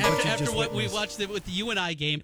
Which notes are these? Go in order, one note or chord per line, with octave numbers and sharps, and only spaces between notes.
D4 A#4 B4 C#5 A5